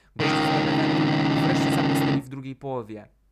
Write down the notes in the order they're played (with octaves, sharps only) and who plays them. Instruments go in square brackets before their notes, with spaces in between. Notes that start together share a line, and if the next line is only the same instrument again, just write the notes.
[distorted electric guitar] C#2 D#3